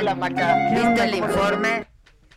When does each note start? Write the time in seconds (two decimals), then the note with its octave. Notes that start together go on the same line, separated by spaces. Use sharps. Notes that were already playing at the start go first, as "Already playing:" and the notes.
Already playing: C#3 F3 C4
0.36 C#3 F3 G#3 F#5
0.47 F5
0.58 F#5
0.82 A#2 F3 G#3 F5
1.28 D#3 F#3 C4 F4 G#4 A#4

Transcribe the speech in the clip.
Hola, Maca. ¿Viste el ¿Cómo informe?